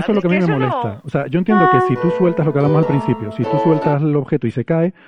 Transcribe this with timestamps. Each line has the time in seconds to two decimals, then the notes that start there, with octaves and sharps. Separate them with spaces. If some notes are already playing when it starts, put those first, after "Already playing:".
1.50 F#4
1.96 A3 B4
2.60 G4 B4
2.82 A3 A#3 E5 A#5
3.42 E4 A4 C#5 F#5
3.81 D4 F#4 A4 A#4